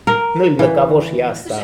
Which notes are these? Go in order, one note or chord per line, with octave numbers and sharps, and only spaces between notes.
A#4
E3